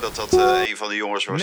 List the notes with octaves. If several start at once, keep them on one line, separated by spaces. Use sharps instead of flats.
F#4